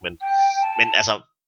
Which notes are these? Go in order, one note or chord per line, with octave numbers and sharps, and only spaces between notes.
G5
A5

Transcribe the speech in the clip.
Men, men altså,